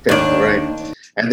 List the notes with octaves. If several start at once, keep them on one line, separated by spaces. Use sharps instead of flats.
D#2 D4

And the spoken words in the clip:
fit, right? And